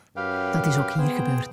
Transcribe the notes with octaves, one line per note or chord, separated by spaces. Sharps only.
F#2 G4 B4 F5 G5
B3 G#4 C5 G5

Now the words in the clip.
Dat is ook hier gebeurd.